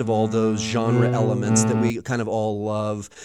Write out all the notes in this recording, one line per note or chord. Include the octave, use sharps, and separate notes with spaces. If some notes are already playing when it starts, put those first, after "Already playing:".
Already playing: A2
B2
A2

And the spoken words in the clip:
of all those genre elements that we kind of all love.